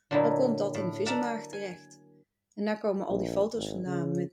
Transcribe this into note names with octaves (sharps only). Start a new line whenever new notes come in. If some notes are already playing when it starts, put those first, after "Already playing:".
A#2 D3 F#3 D#4 E4
A2
A#4 D5 E5 F#5 A5 A#5
G#5
A#1
G#1
C#3